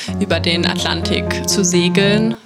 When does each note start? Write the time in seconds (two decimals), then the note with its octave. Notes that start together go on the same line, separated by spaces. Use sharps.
0.08 F#2
0.31 F#2
0.56 F3
0.79 F2
1.03 G#3
1.27 F3
1.51 F3
1.74 F3
1.98 D2